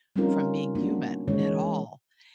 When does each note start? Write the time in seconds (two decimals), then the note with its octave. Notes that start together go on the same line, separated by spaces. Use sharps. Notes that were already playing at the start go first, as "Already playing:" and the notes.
0.16 G3 C4 C#4 D#4 F4 A#4
0.75 A#3 B3 C#4 D4 F#4
1.28 D#3 E3 G#3 C#4 D#4 C#5